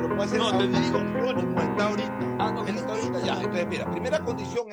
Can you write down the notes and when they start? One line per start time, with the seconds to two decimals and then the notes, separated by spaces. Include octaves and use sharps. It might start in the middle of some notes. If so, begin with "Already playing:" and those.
Already playing: E2 B2
0.10 G#3
0.31 B3
0.52 B2
0.73 E2
0.94 G#3
1.15 C4
1.35 B2
1.57 C2
1.77 G#3
1.98 C4
2.19 B2
2.39 C2
2.60 G#3
2.82 C4
3.02 B2
3.23 C2
3.44 G#3
3.65 F#1
3.85 F2
4.06 F#1
4.27 C3